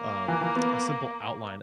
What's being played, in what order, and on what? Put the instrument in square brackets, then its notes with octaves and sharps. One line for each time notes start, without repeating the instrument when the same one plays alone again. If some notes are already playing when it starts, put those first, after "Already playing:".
Already playing: [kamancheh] A#3
[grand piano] E3
E3
B3